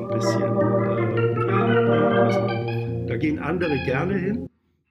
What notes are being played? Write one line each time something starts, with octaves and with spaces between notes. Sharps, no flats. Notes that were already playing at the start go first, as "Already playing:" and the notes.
Already playing: G3
A#2
E4
G3
A#2 D#4
E4
A#2
F4
A#2
A#4
A#2 A4
G4
G#4
A#3
B4
A#4
G3
C5
A#2 C5
F#5
A#2
G5
A#2
G#5
F2
F2
F2
F2 G#5
C#3
F2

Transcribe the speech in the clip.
ein bisschen, äh, ja, nee, lass mal. Da gehen andere gerne hin,